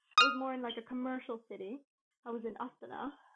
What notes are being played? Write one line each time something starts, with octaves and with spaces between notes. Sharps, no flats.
D#6 F6